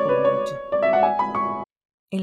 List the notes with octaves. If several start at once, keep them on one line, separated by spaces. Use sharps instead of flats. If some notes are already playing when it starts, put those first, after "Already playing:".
Already playing: C#5 D5
B4
C#5
D5
E5
F#5
G#5
B5
C#6